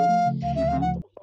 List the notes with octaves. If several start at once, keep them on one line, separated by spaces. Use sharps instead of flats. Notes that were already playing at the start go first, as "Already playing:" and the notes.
Already playing: F3 F5
A3
C#3
D2 F5
E5
D2
F5
F3 F#5